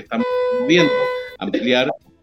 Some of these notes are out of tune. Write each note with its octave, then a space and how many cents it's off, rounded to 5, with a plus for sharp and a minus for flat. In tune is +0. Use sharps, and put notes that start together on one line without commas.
B4 +20
B4 +25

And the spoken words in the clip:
estamos viendo, ampliar